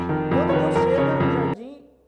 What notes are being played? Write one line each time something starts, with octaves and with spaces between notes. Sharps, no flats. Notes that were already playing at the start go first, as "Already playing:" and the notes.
Already playing: F2
D#3
F2
C#5
D#3 B4
F2 A#4
C#3 C#5
F2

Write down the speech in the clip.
Quando Deus chega no jardim